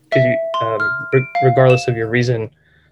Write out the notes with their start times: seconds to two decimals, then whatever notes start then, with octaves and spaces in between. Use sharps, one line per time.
0.12 E5
0.54 C6
0.80 F6
1.12 D7
1.35 F5
1.70 E7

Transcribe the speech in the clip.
Because you, um, re- regardless of your reason,